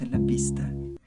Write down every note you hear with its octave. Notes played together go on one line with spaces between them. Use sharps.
C#2